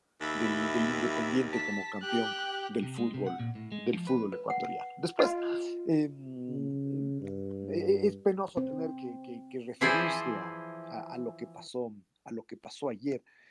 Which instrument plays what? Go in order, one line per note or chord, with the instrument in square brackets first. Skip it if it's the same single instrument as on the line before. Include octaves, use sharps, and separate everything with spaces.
[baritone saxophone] D#2 [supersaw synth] E5 B5
[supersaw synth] A5 [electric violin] B6
[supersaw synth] G4 [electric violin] G5 F#6
[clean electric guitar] C3
G#3
C3
F#5
A#2
A2
G#3
F3
B4
[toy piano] B4
F#5
[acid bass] F4 [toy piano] D#5
[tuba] C#3
G2
[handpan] C4
[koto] E3 F3 E4 G#4 C5 D5